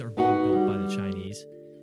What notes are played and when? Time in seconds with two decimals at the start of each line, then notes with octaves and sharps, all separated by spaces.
0.17 B3 D#4 F#4 F#5
0.53 G3